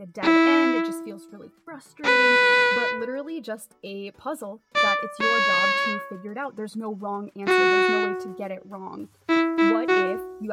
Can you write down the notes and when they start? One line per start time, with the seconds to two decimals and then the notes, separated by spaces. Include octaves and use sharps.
0.23 E4
2.05 B4
4.75 D5
5.21 C#5
7.47 F#4
9.29 E4
9.58 E4
9.89 F#4